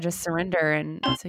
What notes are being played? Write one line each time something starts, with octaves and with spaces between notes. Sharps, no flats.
C2 C#4 G4 C6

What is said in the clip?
just surrender. And so